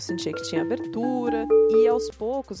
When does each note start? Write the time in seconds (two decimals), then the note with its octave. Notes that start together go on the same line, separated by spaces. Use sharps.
0.09 E4
0.33 B4
0.56 E4
0.80 E4
1.03 D4
1.27 D4
1.50 A4
1.74 A4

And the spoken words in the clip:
sentia que tinha abertura, e aos poucos,